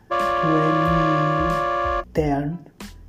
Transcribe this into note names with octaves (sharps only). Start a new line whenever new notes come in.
F4 C#5 D5